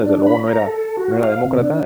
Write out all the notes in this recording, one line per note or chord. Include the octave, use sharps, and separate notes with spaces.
D4
B5
A#5
A4
F#4
F5
C3
D4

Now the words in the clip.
Desde luego no era, no era demócrata.